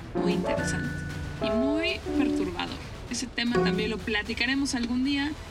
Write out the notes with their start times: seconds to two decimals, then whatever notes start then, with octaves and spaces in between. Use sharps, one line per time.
0.15 F3 F#3 B3 C#4 F4 G4
0.43 A4 C#5 D5 E5 A5
0.57 F2 D3 B3 F#6 A6
1.41 G#4 E5
2.06 D4 F#4
3.55 F3 F#4